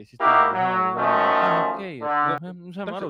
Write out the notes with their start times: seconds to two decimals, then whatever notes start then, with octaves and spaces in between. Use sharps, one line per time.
0.20 A#3 D#4 E4 F#4 G4
0.52 F#3
0.96 D#3 F3 F#3 A3 C#4
2.02 D3